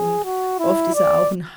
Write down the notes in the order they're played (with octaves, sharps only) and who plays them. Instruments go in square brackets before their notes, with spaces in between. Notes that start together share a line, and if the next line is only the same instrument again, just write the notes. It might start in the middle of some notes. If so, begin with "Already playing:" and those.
Already playing: [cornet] G#4
F#4
E4
D5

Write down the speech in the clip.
und oft ist er auch ein